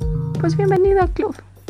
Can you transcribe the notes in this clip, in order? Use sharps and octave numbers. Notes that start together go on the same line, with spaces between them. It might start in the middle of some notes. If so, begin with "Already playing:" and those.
Already playing: D#3 A#4
C3
D#3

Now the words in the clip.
pues bienvenido al club